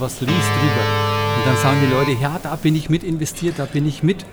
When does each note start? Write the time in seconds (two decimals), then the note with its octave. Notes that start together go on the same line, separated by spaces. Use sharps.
0.29 G#2 D3 A4